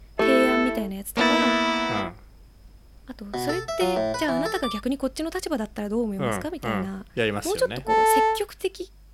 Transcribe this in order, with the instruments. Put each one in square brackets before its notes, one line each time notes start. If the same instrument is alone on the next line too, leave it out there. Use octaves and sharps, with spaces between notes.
[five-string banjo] A3 [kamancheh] E4 [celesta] G4 [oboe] A4
[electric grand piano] A#3 B3 A6 [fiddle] E4
[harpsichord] B2
A4
E5
F#3
A2
B4
E3
A4
D6
[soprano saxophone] A4